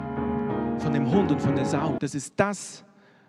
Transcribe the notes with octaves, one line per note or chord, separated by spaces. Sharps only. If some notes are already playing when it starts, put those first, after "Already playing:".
Already playing: D#2 C#3 G#3
D#2 C#3 G#3
A#2 A#3 D#4
A#2 A#3 D#4
F#2 D#3 G#3 C#4 F#4
F#2 D#3 G#3 C#4 F#4
D#3 A#3 E4